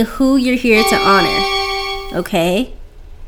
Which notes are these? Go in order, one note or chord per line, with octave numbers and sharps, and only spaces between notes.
G4 C#6